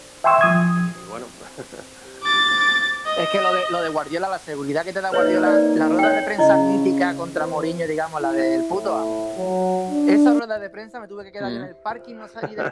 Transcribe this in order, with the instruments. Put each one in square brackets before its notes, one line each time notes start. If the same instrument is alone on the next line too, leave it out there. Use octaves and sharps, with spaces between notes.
[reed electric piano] E5 G5 G#5 C6 C#6 E6
F3 D#6 G#6
[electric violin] D6 A6
D#5
[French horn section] A#3 C4 D#4 [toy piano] B4 C#5 E5
[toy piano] D5
C#5 G5
[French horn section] C#3 [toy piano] E4 D#5
[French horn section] E3 C4
[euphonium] E4
A2
F#3
D4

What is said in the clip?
y, y bueno, Es que lo de, lo de Guardiola, la seguridad que te da Guardiola, la rueda de prensa mítica contra Mourinho, digamos, la del puto amo. Esa rueda de prensa me tuve que quedar yo en el parking, no salí del